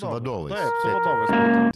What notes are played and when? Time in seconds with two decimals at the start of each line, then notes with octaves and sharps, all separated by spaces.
0.58 A#4
1.29 C#2 A#3